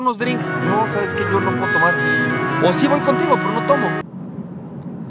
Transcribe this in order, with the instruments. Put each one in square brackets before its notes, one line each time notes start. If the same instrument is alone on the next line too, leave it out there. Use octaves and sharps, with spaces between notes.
[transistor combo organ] D#3 F#3
C#3 E3
[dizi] F#4
[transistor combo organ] B2 D#3
[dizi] F#4
G#4
[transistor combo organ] C#3
[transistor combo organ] F#2 [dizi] A#4
[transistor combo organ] G#2 [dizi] G#4
[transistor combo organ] A#2 [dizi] E4
[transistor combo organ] B2 [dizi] F#4
[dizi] G#4
[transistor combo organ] C#3
[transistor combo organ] B2 D#3 [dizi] G#4
[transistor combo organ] B2 D#3
[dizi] G#4
[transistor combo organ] C#3 E3 [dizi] F#4
[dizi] E4
[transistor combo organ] D#3 F#3 [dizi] D#4
[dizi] E4
[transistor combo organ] D#3 F#3 [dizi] F#4
[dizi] G#4